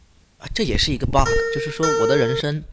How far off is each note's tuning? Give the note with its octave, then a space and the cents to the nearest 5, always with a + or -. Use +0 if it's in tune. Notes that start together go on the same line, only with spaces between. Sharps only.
A#4 -25
A#4 -40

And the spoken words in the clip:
啊，这也是一个 bug，就是说我的人生